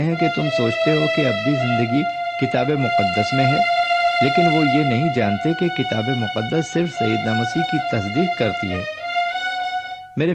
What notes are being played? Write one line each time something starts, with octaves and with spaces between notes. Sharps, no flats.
F5
E5
F5
F5
F5
F#5
F5
F#5
F#5
F5
D#5
F5
F#5
F#5